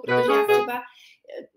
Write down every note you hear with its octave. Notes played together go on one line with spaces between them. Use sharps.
B2 B4
G#3 C#4 G#4
B2 G#4